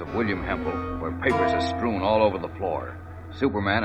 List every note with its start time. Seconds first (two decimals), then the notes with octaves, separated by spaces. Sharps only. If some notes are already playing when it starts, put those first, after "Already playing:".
0.06 D#3 A3 C#4 F#4 G#4
0.23 F#2 C#4
0.37 B1 C4
0.49 B3 A#4
0.63 D#5 C#6
0.77 F1
1.29 E3 E4 A#4 F5